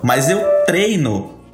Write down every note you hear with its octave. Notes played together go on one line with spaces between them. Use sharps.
E5
D5